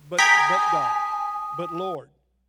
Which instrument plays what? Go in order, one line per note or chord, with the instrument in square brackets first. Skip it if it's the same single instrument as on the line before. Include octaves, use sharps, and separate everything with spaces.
[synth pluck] G5 A#5 G#6 [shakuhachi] G#5 [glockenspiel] D#6 [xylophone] B6